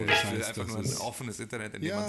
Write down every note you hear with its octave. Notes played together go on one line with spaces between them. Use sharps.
G#4 A#4 E5 G#5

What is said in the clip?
Ohne ich will Scheiß, einfach das nur ein ist- offenes Internet, in dem man ja,